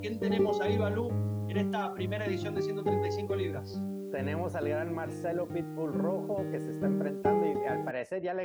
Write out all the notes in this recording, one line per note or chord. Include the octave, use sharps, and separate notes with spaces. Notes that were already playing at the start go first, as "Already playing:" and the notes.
Already playing: G2
G3 A#4
G#4
G4
G#4
G2
G#2
G3
G#2
F4
D#3
G4
G2 G#4
G2 G4
G3
G2
G#2 F4
D#3
D#3
G3
D#3
G3
G3 G#4
G#4
D#3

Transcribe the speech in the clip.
¿Quién tenemos ahí, Balú, en esta primera edición de 135 libras? Tenemos al gran Marcelo Pitbull Rojo que se está enfrentando y al parecer ya le